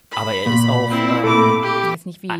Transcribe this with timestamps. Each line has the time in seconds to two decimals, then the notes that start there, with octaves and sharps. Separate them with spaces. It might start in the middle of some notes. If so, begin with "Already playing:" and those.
0.12 B5
0.46 A#2
0.89 C4 E4
1.24 A3 A4 B5 D6
1.62 G4